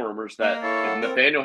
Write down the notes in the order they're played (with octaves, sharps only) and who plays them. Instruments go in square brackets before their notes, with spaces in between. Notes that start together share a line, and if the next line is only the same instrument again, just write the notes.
[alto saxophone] A#3 [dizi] D#5 [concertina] A#5
[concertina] E4 C#5 F5 [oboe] A4 [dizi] C#6
[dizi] F#5
[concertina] C4 [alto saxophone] A#4 [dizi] G5